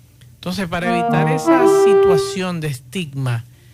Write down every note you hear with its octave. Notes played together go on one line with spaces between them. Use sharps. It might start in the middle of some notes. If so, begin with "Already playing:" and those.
A#3
D#3
E4
G4